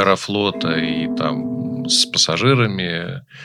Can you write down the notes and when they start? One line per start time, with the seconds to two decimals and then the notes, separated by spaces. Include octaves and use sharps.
0.52 G#3 B3 C4 G#4 A#4 E5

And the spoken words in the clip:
Аэрофлота и там с пассажирами